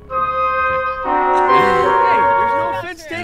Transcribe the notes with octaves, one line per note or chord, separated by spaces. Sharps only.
C5 D#6
C4 D4 F#4 A#5
C4 F#4 G4 B4 C6
A#4 C#5